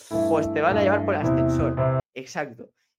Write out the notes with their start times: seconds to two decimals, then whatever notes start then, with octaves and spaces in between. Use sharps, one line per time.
0.11 G2 E3 A3 E4
0.66 G2 E3 A3 E4
1.22 E2 C3 E3 C4 E4
1.77 C3 E3 C4 E4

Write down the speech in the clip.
Pues te van a llevar por el ascensor. Exacto.